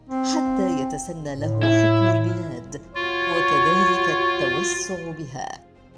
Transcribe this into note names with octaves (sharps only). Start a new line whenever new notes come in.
C4
A2
E4
F4 F#4 C#5